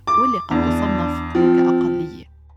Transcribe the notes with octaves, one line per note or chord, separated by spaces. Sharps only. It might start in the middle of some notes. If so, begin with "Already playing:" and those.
D6
E2 D4
F3 C4